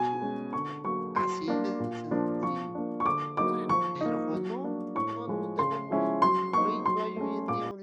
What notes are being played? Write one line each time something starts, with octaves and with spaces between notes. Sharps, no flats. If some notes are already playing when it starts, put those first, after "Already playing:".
Already playing: B2 G#5
G#3 C#4
D3 C#6
F#3 A#3 C#6
F#3 C6
A#3 D4
A#2
F3 A#3 D4
F3 C#6
A#3 D4
C#6
D3 D6
F#3 A#3 D#4 D6
F3 C#6
A#3 D#4
F#3
A#3 D4
A2 C#6
F3 G#3
C#3 C6
F3 G#3 C#4 E4
F#3 C6
A#3 D#4 C#6
F#3 C6
A3 C#4
A#2 D6